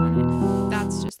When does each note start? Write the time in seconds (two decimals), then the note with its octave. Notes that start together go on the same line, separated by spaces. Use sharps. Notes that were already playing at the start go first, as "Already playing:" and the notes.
Already playing: E2 E6
0.16 B2
0.41 G3